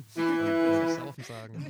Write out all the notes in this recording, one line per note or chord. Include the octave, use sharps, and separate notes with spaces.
E3